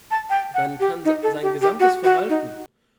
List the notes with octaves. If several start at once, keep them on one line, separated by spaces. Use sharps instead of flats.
A5
G5
F#5
G4
D#4
A4
G4
G4
F#4
F#4
D#4